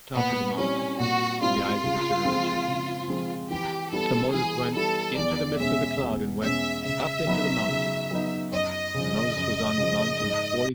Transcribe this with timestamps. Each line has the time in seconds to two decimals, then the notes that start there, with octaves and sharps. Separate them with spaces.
0.15 A#2 B3
0.58 G3 C4 C#4 E4
1.00 A#2 F#4
1.41 G3 C4 E4 F4
1.83 C#3
2.25 F3 G#3 C4
2.67 C#3
3.08 F3 G#3 C4
3.51 E3 G4
3.92 G3 B3 E4 A4
4.34 E3 G#4
4.75 G3 B3 E4 A4
5.18 E2 D5
5.59 B2 G#3 C#4 E5
6.02 E2
6.43 B2 G#3 C#4 E5
6.85 C#3 E5
7.27 F#3 B3 D#4
7.69 C#3
8.11 F#3 B3 D#4
8.52 F#2 D#5
8.94 C#3 F3
9.36 F#2
9.78 C#3 F3
10.20 G#2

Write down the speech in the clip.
top of the mountain in the eyes of the children of Israel. So Moses went into the midst of the cloud and went up into the mountain. And Moses was on the mountain 40